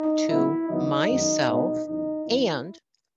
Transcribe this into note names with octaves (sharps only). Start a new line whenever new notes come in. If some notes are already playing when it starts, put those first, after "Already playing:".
Already playing: D#4
A#2 F#3 B3 E4
E2 D#3 F#3 B3 D#4
F#2 D#3 G#3 B3
B2 G#3 B3
E2 C#3 F#3 D#4
F#2 E3 B3 E4